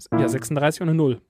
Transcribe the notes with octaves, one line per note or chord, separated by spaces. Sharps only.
A#2 A#3 E4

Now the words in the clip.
ja, 36 und eine Null.